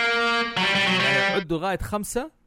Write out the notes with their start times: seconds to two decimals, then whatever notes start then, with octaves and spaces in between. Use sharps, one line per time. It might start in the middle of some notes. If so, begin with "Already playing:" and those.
Already playing: A#3
0.57 F#3
0.62 G3
0.75 G3
0.87 F#3
1.00 G3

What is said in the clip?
يعني عدوا لغاية خمسة